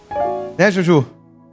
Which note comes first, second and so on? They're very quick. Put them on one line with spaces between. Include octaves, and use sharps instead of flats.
G#5 D5 F5 F#4